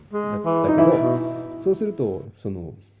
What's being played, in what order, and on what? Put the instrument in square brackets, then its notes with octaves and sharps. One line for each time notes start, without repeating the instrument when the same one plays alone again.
[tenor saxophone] G#3
E3
[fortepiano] D#4
[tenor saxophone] E3 [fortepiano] E4
[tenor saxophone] B2